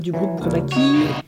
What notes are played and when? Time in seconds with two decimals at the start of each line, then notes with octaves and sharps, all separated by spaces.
0.14 E3 F#3
0.41 D2 A#2 C#3 G4
0.72 D#4 F#4 C#5
0.95 G2 B2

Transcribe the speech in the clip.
du groupe Bourbaki.